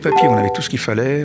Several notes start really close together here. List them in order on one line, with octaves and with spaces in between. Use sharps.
G4 A5 F#5 B4